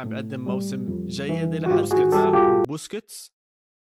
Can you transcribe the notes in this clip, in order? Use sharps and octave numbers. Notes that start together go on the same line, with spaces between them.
A2
G3
F2
E3
F#4
G#2 F4 G4
F#4 G#4
G3 G4 A4
F4 G4